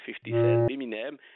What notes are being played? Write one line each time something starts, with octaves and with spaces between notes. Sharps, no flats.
A#2